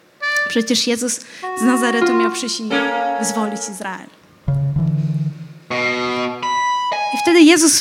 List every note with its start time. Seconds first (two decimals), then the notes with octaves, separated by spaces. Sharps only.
0.22 D5
1.43 F#4
2.01 F4
2.70 A#3 C#4 A4
4.48 C#3
4.76 D3 E3
5.71 B2
6.43 B5
6.93 G#5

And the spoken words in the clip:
Przecież Jezus z Nazaretu miał przyjść i wyzwolić Izrael. I wtedy Jezus